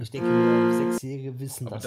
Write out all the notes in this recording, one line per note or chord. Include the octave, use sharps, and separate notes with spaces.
F3 A#3